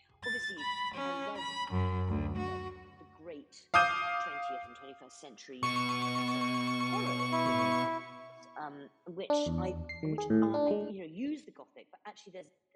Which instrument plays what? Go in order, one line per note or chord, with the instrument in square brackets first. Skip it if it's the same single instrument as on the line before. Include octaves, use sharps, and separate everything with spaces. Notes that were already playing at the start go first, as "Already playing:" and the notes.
[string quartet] A6
B5
C#4
B5
F#2
D2
F#4
[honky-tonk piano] F5 D6 D#6 G6 D#7
[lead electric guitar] B2 [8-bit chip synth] C#6
[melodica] E4
[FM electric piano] D4
E2
C7
D#3
G#4
A2
D4
G#3